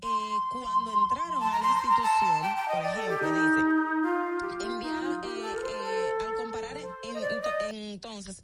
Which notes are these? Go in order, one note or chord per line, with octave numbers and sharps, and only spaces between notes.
C6
A5
A#5
C6
C6
A#5
A5
G5
G5
D#5
D5
A4
G4
D#4
F4
G4
F4
D#4
F4
G4
A#4
A4
A#4
C5
A4
C5
D#5
D5
D#5